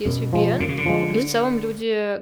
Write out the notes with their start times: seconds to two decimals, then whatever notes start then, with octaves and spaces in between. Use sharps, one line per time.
0.05 F#2 B2
0.33 F3 G#3
0.59 F#2 D3
0.69 C#3
0.78 D3
0.86 F3 G#3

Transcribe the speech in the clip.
есть VPN, mm-hmm. и в целом люди